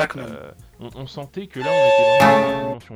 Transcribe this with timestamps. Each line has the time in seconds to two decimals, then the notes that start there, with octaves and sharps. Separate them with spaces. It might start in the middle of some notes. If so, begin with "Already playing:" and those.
1.61 C#5 A5
2.20 C#3 A3